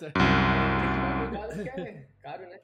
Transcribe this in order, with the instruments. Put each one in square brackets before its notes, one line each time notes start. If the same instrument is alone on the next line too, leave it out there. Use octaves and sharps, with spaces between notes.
[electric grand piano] C2 F#2